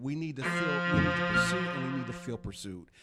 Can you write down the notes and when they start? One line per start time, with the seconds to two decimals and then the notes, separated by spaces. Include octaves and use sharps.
0.42 F3
0.93 F2 A2 C#3
1.34 A#1 F6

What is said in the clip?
We need to feel we need to pursue and we need to feel pursued.